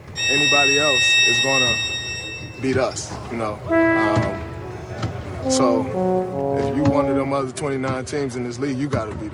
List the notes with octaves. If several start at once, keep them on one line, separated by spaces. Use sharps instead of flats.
A#6 E7
E4
C4
F#3
C#3
C#4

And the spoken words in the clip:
anybody else, is going to beat us. You know, um, so if you one of them other 29 teams in this league, you got to beat